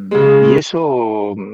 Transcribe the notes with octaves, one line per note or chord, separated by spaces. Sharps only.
C#3 G#3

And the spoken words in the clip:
eso